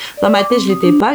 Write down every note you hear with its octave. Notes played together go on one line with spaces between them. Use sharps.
D5
D6
C4
D#6
D4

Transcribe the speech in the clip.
Dans ma tête, je l'étais pas.